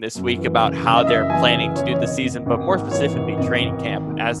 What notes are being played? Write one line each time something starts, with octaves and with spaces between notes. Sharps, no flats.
F#2
E3
C#3
C#3
D#5
F#1 E5
E3 G#5
C#3
E3 C#5
C#5
G#1 D#5
G#1
G#1
G#2
E3 C#5
G#1
G#1 D#5
G#1
D#3
G#2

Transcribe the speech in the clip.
this week about how they're planning to do the season, but more specifically, training camp as